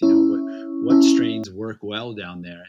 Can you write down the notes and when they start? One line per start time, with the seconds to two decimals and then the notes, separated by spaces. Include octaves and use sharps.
0.02 C#4 E4
0.90 C#4 E4